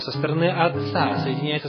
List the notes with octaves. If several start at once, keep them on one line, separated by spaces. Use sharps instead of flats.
C#3 D4 D7
G#2 D4 G6
C4 C#4 G#5 A#5 C6
D#3 F#3 B4 F5 F#5 G6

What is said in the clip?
со стороны отца соединяется